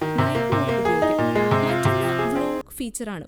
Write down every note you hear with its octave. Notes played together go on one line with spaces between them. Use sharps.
D#3
C3
A#3
C3
A#3
G#4
D#4
A#2
G#3
C3
F4
C3
F3
G#4
C4